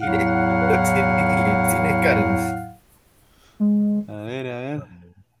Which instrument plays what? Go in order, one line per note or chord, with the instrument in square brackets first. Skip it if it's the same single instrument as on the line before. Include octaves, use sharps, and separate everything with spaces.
[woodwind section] E2 A2 F#3 E4 F5 F#5
[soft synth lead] G#3